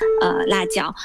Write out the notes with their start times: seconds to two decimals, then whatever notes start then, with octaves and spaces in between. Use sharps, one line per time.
0.01 A4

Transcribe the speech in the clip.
呃辣椒。